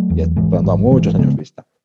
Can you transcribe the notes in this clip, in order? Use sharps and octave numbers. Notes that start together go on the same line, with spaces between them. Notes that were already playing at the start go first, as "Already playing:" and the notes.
Already playing: F#3 A3
E2
G#1 E3 G#3
G#1
G#1 E3 G#3
C#3 G#3 B3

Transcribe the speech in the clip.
y está dando a muchos años vista.